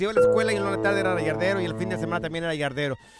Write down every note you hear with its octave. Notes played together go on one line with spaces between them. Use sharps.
A2 B4